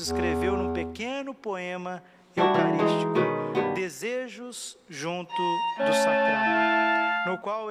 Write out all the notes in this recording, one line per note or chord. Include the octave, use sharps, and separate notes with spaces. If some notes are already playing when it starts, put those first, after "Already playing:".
E2
G3 D4 E4 F#4
E3
E3 G#3 D#4
B2 D#3 C#4 B4
G2 G3 B3
A#5
A3 C#4 A5
E4 F5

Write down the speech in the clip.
escreveu num pequeno poema eucarístico: Desejos junto do sacrário no qual,